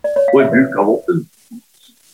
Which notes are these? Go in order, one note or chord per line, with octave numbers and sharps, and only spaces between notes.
D5
C#5
F5
E5
B4